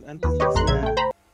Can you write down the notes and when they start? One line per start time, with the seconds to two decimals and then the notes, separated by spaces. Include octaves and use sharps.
0.23 D#2 B4
0.40 G4 B4 C#5 D#5
0.54 A1 F2 A3 A#5 C6 F#6
0.67 A#1 C#3 E5 G#6
0.83 A3 G5
0.97 C5 A#5 B5